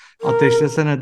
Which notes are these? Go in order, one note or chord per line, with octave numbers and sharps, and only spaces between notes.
A#4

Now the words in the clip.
ateşlesene